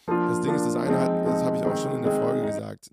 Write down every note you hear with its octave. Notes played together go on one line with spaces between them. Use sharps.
F3 A#3 D4 F4
F3 A#3 D4 F4
F3 G#3 C4 D#4
F3 G#3 C4 D#4
D#3 G#3 C4
D#3 G#3 C4
D#4